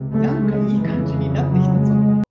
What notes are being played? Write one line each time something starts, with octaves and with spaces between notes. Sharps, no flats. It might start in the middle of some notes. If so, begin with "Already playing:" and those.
Already playing: C#2 C3
A3
G#3
F2 C#3 E3
F#3
G#3